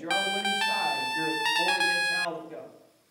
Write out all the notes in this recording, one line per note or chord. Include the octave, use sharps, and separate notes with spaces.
G5
G5
A5
A#5
A5
G#5
G#5